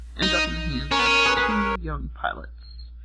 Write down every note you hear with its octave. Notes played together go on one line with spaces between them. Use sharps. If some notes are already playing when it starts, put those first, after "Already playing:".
D#4
C#4 A#4 C#5
B3
C#4
G#4 B4
G#4 B4
A#4 C#5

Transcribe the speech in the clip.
ends up in the hands of two young pilots.